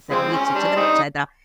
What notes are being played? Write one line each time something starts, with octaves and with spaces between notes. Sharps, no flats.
F3 G#3 C4
C#4
G3 D4
G3 C4 D#4